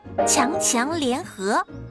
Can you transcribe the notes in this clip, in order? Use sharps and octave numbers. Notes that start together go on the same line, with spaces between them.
G#3 D#4 G4 A#4 D5 F5
F5 G#5
D#5 G5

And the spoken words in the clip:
强强联合